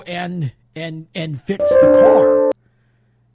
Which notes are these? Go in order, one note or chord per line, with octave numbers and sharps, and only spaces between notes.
D5
C5
D4
C5
A4